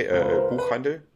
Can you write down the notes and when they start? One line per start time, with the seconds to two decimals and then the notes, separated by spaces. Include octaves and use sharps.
0.13 C#2 C5
0.22 B4
0.32 A#4 C5
0.58 B4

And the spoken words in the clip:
äh, äh, Buchhandel,